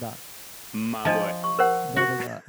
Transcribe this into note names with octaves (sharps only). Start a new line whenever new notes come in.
F3 D4 D#5 A5
C#6
A#4 C5 F#5
F#4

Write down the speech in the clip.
Да. My. Да-да-да.